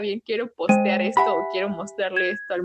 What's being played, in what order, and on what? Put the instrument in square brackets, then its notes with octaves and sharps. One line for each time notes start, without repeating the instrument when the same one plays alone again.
[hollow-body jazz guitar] G#3 [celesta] C5 G5 D#7
[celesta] G4 G#5 [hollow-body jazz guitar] E5 F#5 B5
[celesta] G#6